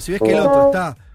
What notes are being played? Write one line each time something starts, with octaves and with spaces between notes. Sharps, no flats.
A2
D#3
C#4